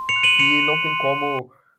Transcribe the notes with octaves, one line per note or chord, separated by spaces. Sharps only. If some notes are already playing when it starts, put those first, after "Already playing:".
Already playing: C6
C#7 F7
F#6
D#7 F#7
C6 C#7 F7
F#6
C6
C6